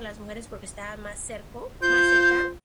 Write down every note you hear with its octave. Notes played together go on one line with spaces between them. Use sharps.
F4 C5 G6